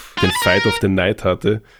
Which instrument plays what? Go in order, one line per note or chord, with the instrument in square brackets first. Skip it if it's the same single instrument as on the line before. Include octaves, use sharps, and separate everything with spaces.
[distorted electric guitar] F4
G#4
A5
B5
A#4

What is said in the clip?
den Fight of the Night hatte,